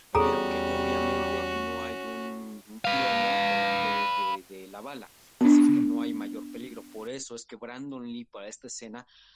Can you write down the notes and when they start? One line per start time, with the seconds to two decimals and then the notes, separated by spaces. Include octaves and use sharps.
0.15 E2 G3 C#4 F#4 G#4 A4 A#5
2.85 B4 F5
5.41 B3 D4